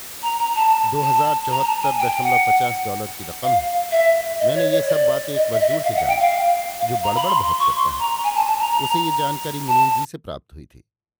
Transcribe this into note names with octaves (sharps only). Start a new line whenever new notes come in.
A#5
A#5
A5
A5
A#5
A#5
A5
G#5
G5
F#5
F5
E5
D#5
C#5
C#5
D5
D#5
E5
D#5
E5
F5
F#5
G5
F5
F5
F5
A#5
B5
C6
C6
C#6
C6
A#5
G#5
A5
A5
A#5
A#5
A5